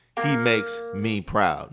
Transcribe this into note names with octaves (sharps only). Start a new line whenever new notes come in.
A#3